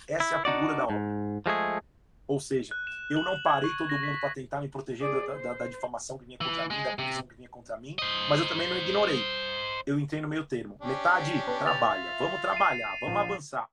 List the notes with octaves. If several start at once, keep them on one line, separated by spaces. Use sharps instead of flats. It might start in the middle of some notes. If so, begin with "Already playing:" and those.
E4
D4 D#4 F#4 D5
G#2
F3 G#3 A3 G#4
F#6
E7
F#7
G#6
C#6
A#6
B6
G#4 D5
C5
E3
G#3
C3
C5 D#5
C#4 D4 G4
B3 B4 A5
A6 F7
F4 E5
C7 D#7
A#1 F3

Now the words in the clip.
Essa é a figura da obra. Ou seja, eu não parei todo mundo para tentar me proteger da, da, da, difamação que vinha contra mim, da confusão que vinha contra mim, mas eu também não ignorei. Eu entrei no meio termo. Metade trabalha, vamos trabalhar, vamos avançar.